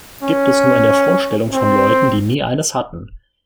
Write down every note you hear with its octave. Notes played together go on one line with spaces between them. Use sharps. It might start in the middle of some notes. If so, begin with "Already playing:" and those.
C#4
C4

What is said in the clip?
gibt es nur in der Vorstellung von Leuten, die nie eines hatten.